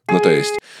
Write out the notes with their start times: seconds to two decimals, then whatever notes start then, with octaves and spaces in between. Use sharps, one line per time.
0.09 G#4